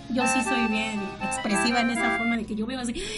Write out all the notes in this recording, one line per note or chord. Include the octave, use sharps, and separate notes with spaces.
C4 A5
G4 A5
C4
G4
C4 A5
B5
E4 G4
A5
C4 G5
E4 G4 F5